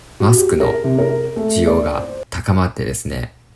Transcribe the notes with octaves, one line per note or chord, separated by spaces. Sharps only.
F#4
G4
A#4
C3
A#4
A3
D5
C5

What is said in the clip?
マスクの需要が高まってですね